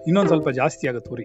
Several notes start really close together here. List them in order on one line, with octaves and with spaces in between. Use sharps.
G4 D#4 A#4